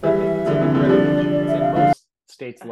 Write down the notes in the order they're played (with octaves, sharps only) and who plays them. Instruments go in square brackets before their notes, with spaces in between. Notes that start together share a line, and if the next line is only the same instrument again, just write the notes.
[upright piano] E3 G3 [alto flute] E5
[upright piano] D3 F3
C3 E3
D3 F3
G3
[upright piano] D3 F3 [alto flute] D5
[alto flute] D5
E5
F5
[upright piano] D3 F3 [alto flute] F5